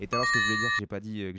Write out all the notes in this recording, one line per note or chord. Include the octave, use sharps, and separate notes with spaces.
D6
A#6
A6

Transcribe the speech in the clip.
Et tout à l'heure, ce que je voulais dire, que j'ai pas dit, euh, que